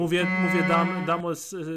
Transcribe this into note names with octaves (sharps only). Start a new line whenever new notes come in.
F#3